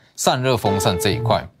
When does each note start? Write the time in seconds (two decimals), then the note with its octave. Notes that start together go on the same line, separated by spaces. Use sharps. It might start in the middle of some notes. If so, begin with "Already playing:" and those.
0.66 A4
1.12 A#2